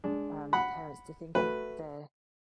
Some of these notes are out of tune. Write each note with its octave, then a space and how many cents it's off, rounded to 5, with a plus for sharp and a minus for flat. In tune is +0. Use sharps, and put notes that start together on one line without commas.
G#3 +0 D4 -15
F#5 +0 B5 +0
A3 +0 F#4 +0 B4 +0